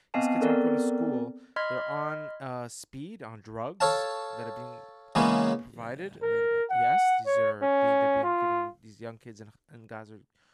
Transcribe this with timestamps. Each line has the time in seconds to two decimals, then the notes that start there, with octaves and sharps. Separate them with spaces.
0.14 B3 C4 D#5 F5 G#5 A5
0.40 B3 C4 A4 A#4 D5
1.56 D#5 B5 C6 F6 G#6 B6
3.80 A4 C#5 F5 A5
5.15 C#3 E3 G#3 A#3 B3 C#4
6.23 A#4
6.70 F#5
7.26 C#5
7.63 C#4
8.23 F4